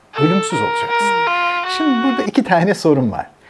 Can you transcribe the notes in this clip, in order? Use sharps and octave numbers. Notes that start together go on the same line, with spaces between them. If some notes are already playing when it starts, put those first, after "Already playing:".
A4
A#4
A#4
F4
F#4